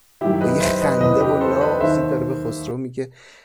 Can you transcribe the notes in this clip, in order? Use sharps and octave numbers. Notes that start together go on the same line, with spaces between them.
F#2 D#3 E4 G4
B4 D#5
C5 E5
B4 D#5
E2 C3 E3 B4 D#5
G4 B4
A4 C5
B4 D#5
D#2 D#3 C5 E5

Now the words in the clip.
با یه خنده و نازی داره به خسرو میگه